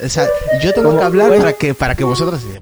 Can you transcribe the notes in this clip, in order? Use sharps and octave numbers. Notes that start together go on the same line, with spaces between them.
B4
D5
D#5
D5
G#4
A#4
A#4
F#4
G#4
F4
F#4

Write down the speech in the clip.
O sea, yo tengo Como- que hablar pues- para que, para que vosotros...